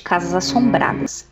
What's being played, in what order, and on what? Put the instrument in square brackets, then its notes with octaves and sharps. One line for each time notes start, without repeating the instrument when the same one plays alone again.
[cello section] D#2 C#3 F#3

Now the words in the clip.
casas assombradas.